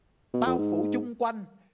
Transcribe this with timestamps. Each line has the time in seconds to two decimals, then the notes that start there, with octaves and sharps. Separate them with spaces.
0.34 B2
0.46 F2
0.58 G#2